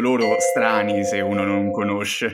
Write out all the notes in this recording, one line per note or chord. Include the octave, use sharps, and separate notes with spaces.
B4 C5 F5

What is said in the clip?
loro strani se uno non conosce.